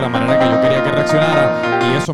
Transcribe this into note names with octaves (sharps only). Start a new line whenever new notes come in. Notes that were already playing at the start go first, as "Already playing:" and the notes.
Already playing: F2 F3 A#3
F3 C4
D#4
F2 C4
D#4
A#2 D#4
F4
F3 D#4
F4
D#4
F3
F4
D#4
A#2
A#2 F4
G4
F4
F3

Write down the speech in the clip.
la manera que yo quería que reaccionara Claro. y eso